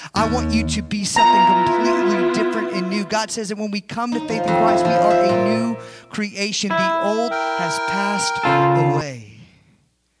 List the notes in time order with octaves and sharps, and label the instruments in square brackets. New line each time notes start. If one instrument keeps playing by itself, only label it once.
[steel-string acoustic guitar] D#2
[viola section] B3 E4 F4 [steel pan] A#5
[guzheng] D#4
F3
F2
E4
F3
E5
A#2
[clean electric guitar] E4
[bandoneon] A#4 G5
[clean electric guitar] C#3 F4 A4